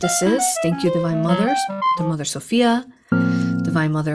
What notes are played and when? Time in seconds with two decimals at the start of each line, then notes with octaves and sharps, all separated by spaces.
0.03 F5
0.25 E4
0.38 F#5
0.56 E5
0.71 C#4
0.85 C5
1.11 A3
1.27 F#3
1.47 G5
1.68 G3
1.81 C6
1.97 F3
3.12 A2 F3 A#3 C4 F6